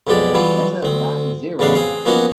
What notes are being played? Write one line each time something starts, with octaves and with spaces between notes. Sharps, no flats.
B1 F2 B2 G#3 G4 D5
E3 F#3 G3 E4 F4
D2 C4
A1 C#3 B3 D4 F5
C4 G#4 F5
F3 A#3 B3 C#4 D#4 F#4